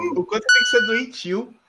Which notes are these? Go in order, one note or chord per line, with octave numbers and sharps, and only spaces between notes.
F#6